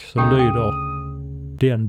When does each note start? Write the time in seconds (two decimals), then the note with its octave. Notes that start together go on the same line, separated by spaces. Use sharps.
0.18 D2 C#3 D#4 G4 A4 G5
0.39 G5 D#6